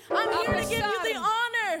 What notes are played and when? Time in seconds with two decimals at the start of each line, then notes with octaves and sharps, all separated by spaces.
0.10 E4 F4 G4 B4 C#5 D5
0.26 A4 F5 G5 A#5
0.45 G#3 C4 D5 D#5 F#5